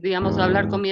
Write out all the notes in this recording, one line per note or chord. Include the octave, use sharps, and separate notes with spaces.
E2 G#2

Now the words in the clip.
digamos, hablar con mi